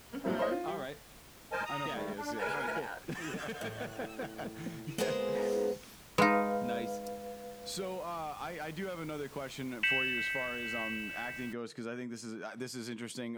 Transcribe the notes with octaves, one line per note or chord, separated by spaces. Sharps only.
G2 A#2 F3 F#3 C4 E4
E4 C5 C#5 D#5
F4
G3 G4
A#4 C5 D#5 G#5 A5
A#5 D#6
G2 D#3 G3 A3
D4
D2 A#4 B4 G#5
A2
G#3 A#3 B3 F4 G#4 C5
G#3 D#4 B4 F5
G6 B6 C#7 E7 F#7